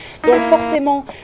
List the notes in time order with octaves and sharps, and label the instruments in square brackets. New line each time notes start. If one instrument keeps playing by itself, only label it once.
[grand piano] D#4
[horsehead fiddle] A#3 [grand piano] E4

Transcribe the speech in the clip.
Donc forcément,